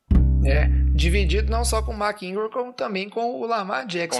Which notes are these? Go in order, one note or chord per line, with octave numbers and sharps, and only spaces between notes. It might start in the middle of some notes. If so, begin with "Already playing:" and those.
C2 D4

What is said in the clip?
É, dividido não só com o Mark Ingram, como também com o Lamar Jackson.